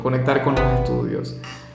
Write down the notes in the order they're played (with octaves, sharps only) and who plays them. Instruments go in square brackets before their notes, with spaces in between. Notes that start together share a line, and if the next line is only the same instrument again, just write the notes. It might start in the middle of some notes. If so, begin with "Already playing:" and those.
[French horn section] C3
[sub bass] G#1 [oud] B3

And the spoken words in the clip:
conectar con los estudios.